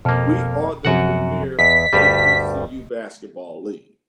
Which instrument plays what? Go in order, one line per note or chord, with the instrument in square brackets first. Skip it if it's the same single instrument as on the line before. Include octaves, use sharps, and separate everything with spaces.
[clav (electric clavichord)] F2 A#3 [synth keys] B2 A5 F6
[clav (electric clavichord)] F#2 F#4 F#5 [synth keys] C3 F3 C4
[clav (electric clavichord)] E2 [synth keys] D#5 [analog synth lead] B6
[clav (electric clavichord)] D2 G2 G3